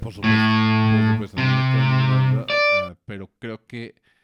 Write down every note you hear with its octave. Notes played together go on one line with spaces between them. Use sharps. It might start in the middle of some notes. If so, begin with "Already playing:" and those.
A2
C3
D5